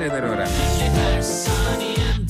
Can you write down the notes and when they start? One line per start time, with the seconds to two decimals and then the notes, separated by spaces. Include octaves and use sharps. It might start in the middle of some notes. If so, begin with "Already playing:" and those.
Already playing: D3 D5
0.10 E5
0.23 F3 A3 D4
0.34 F5
0.58 D3 F5
0.81 G5
0.93 F3 A3 D4
1.05 D5
1.29 F3 C5
1.47 A4
1.65 A3 C4 E4 A#4
1.83 A4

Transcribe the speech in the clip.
neler öğren? Değerli her saniyem,